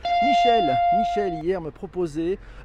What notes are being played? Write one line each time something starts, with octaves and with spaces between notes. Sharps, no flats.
F5